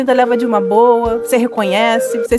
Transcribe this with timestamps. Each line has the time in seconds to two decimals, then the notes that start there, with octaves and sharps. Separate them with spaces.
0.09 C5
0.24 A#4
1.63 C5
1.78 D#5
1.93 C5
2.09 A#4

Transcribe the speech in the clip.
ainda leva de uma boa? Você reconhece? Você